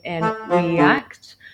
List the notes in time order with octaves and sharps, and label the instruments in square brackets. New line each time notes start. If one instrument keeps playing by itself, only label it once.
[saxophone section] A3
F3
D3